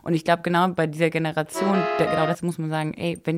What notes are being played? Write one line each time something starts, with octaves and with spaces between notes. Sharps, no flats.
F#3 E4
F4 G#4 E5
F4 D#5